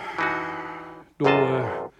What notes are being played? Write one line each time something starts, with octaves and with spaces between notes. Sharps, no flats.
E3 D#4 F#4
A1 F#2 C3 F4 D#5 A5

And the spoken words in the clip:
då eh,